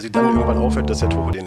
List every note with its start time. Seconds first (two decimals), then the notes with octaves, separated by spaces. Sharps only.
0.14 A#3
0.36 D2
1.01 E2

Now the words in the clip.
Zidane irgendwann aufhört, dass der Tuchel den